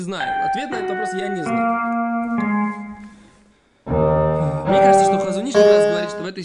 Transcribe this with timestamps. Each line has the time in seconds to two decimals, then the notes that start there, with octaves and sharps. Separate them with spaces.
0.20 G5
0.72 F#4
1.46 A#3
2.38 G#3
3.87 D#2
4.65 G3
5.55 G#3